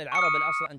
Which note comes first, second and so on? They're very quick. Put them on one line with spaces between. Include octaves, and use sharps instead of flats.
C#6 C#7 D#6 F6 D#7